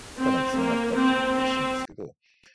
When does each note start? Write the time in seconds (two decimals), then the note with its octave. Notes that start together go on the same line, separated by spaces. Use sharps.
0.21 C4
0.59 A#3
0.97 C4
1.36 C4